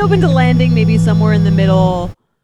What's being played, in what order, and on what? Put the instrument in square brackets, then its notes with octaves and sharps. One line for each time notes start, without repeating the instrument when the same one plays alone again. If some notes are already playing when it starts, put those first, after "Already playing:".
[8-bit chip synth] G#2 E3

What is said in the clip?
open to landing maybe somewhere in the middle